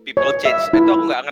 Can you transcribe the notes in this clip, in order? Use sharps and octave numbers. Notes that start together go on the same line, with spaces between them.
C#5
E5
E4